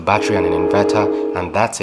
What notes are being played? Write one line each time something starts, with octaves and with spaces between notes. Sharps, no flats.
C#4 D#4 E4 G#4 A#4